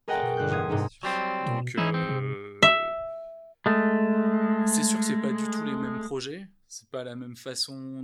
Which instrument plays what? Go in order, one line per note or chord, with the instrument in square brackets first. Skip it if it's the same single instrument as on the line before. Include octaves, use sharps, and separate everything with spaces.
[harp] G#4 A#4 D#5 F#5 G5 A#5
B2
G1 F#6 G6
A1 F5 D#6 G#6
G#2 C3 D#4 G#4
[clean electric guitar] F#3 G3 C4
[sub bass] B2
[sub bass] E3 [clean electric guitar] C#4 D#4 E4
[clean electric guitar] C4
[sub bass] C3
[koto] E5
[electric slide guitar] G#3 A3